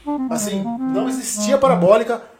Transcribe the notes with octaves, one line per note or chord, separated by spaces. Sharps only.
D4
C4
A#3
G#3
G3
A#3
C4
G#3
F3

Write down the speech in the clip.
Assim, não existia parabólica